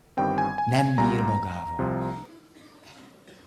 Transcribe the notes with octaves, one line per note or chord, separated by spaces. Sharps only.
G1 G2 D#3 G3 C4 G5
G#5
G#5
G#5
C2 A#2 G3 A#5
C2 C3 F3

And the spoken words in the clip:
nem bír magával.